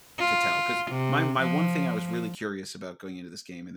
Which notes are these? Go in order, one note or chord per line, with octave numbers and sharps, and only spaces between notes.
F4
C3
F3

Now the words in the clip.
to tell? Because my my one thing I was really curious about going into this game, and